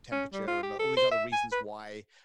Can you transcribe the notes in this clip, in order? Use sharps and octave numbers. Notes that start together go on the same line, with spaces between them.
C#4
G3
F4
G4
A4
C5
E5
G#5
B4